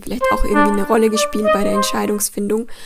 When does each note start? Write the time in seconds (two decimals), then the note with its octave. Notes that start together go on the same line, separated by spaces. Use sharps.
0.21 C5
0.53 D4
1.14 D5
1.44 D#5
1.74 C5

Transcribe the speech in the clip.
vielleicht auch irgendwie eine Rolle gespielt bei der Entscheidungsfindung